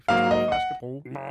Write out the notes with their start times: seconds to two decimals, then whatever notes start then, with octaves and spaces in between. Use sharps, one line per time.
0.08 G#2 F#3 A#3 F5
0.31 D#5
0.52 F#5